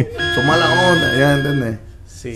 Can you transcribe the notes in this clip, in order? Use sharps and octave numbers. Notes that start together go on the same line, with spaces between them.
F4 G#6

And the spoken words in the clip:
Son, mala onda, ¿ya entendés? Sí.